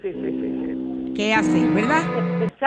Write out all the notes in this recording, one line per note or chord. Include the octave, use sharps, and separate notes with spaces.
C2
G1 D3 F3 B3 D#4
D#6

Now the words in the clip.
sí, sí, sí. sí qué hacer, ¿verdad? Se,